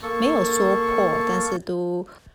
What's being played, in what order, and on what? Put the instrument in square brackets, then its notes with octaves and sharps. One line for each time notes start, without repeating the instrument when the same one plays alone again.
[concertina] A#3 A4 C#6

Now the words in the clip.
没有说破，但是都